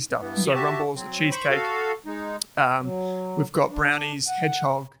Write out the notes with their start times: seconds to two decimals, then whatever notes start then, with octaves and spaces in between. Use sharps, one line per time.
0.19 G2 E3 B3
0.54 F#4 G4 E5 A5
0.95 F#3 C4
1.31 C5 B5 C#6
1.49 F#4 A4 F5
2.06 G#3 D#4
2.82 F#3
3.70 D4
4.28 F#5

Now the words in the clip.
stuff. So Yeah. rum balls, a cheesecake. Um, we've got brownies, hedgehog.